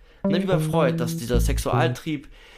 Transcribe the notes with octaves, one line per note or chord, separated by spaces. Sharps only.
G3
D#3
E3
A1
B2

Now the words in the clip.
ne, wie bei Freud, dass dieser Sexualtrieb